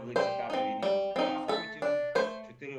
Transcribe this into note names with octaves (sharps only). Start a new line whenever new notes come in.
G3 C5
C4 D#4
G3
C4 D#4
A3 A4
D4
A3 C5